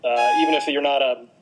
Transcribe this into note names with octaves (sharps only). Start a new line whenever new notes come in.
G#5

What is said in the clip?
Uh, even if you're not a